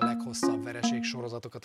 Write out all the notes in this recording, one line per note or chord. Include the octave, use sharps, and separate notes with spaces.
A#3 E6
C#4 F4
A#3